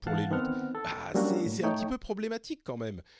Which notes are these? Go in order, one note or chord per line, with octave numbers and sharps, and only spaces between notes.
E3 F5 F#5 A5
D#3 B3 C4 F#5 F6
A4
F#3 G3 A#3 C#4 D4 F#4
A2
A3 D#4 C#5 G5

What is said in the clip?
pour les loots, bah, c'est un petit peu problématique quand même.